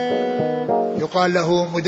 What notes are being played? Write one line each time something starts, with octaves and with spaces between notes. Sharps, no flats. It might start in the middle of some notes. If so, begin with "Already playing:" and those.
Already playing: B3
F#3 A#3 D#4 G#4
D#3
F#3 A#3 D#4 G#4